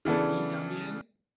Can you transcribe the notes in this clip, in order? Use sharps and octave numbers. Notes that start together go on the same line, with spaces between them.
C#3 E3 B3 D4 A4